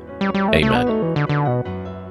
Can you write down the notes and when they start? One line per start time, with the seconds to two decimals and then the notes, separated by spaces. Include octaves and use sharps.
0.21 G3
0.34 G3
0.48 A3
0.62 A3
0.75 B3
0.89 A3
1.02 E3
1.16 D3
1.29 D3
1.47 B2